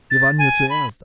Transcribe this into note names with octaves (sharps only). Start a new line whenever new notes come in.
A6
G#5
B5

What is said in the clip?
Wir waren hier zuerst.